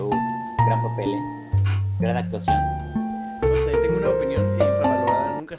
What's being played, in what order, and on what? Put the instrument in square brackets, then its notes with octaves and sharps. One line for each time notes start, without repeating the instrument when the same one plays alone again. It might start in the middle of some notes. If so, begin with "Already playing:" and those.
Already playing: [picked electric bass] C3
[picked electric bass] A#3 [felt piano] A5
[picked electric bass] A#2 [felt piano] A#5
[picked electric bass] D4
G2
F3
[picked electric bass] D2 [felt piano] G5
[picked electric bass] A3
[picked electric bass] C2 [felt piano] A4
[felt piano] A#4
[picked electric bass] E3
[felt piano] C5
[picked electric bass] G2 [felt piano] C5
[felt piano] D5
[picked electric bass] C4 [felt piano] A5
[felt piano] A#5